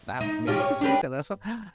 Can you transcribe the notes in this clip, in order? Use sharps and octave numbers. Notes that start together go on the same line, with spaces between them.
D#4
C#4 F4 G4
C#5
D4 G4 B4